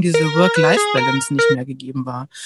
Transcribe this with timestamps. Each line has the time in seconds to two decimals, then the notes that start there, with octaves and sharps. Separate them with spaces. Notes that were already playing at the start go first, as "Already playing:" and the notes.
0.14 A#4
0.56 B4
0.77 G#4
0.97 A#4
1.39 A#4